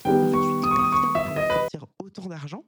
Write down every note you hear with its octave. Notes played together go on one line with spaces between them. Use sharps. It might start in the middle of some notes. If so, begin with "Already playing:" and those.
D#3 G3 B3 G4 G5
C#6
D#6
C#6
D#6
C#6
E5
D#5
B4